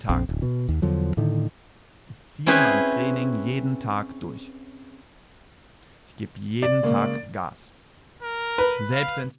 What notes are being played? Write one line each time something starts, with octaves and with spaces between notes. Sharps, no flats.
A#1 F2 C4
D1
B2
D#2
E2 D3 F3 F#3
A2 D3 D#3
C4 C#4 E4 G#4 B4 C5
D5
C#3 G#3 A#3
A#4
B4
F5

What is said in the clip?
Tag. Ich ziehe mein Training jeden Tag durch. Ich gebe jeden Tag Gas. Selbst wenn es